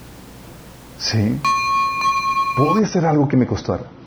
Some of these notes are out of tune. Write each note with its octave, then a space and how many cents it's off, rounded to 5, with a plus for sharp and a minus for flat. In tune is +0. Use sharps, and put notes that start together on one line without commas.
C#6 -20
C#6 -35